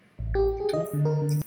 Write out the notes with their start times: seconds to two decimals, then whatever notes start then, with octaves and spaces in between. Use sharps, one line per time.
0.19 A1
0.35 G4
0.60 G#4
0.73 D#5
0.93 D3
1.05 A#4
1.22 D3